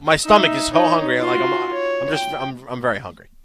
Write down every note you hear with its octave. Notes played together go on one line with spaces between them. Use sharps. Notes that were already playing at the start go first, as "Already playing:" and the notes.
D#4 E5
D#4 C#5
F4 F#4
C#5
G5